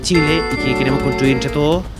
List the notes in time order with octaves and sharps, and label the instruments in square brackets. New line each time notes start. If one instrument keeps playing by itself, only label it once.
[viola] B3 F#4 [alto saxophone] A4 [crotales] C7
[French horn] F#3 [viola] A3 A4 [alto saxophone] D4
[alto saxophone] A#3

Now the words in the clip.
Chile y que queremos construir entre todos